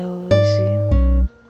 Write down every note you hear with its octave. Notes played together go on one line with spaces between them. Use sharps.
G#2 D5
B1 C#4